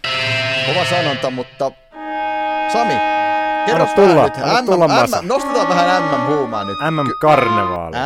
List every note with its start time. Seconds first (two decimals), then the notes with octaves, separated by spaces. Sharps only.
0.05 C5 E5
1.96 D#4 G#5
5.37 C#4 D4
6.52 D#6
7.27 F4 C6 D#6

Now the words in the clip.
kova sanonta, mutta Sami, kerro tulla, nyt. MM, tulla MM, nostetaan vähän MM-huumaa nyt. MM-karnevaali.